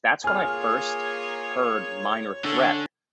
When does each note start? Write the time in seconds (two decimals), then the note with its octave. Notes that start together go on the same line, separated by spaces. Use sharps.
0.24 A#3 F4 G#4 C#5 G#5 F6
2.45 D3 C#4 A4